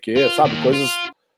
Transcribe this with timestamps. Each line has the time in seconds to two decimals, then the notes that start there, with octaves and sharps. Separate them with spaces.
0.17 F4
0.45 D#2 D#3
0.73 F4